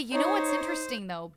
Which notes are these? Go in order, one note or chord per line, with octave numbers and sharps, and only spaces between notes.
D#4 C5 C#5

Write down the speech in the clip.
You know what's interesting though?